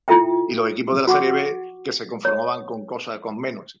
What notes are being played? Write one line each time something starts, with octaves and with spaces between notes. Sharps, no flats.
E4 F4 A4 E5 G5
F#4 F#5 C#6 D6
C#5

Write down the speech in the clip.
Y los equipos de la Serie B que se conformaban con cosas, con menos, se